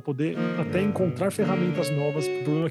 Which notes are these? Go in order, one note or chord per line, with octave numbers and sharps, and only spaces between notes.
D#3 F3 A#3
G2 D3
B2
D3 A#3
C#5
F#4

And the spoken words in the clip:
poder até encontrar ferramentas novas para o problema